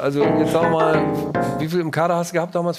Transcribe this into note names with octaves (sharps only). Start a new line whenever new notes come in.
B1 D#3 E3 A3
B1 G#3 B4 A5
F4 G#4 A4
F2 D3 D#3 G#3
B1 A#2 C#3 F4 C5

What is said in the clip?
Also jetzt sagen wir mal, wie viel im Kader hast du gehabt damals?